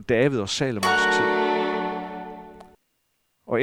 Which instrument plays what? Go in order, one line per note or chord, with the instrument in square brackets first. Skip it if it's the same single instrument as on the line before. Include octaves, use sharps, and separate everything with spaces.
[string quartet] F#3 A3 D4 [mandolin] F#4 A#4 F#5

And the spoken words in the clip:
David og Salomons tid. Og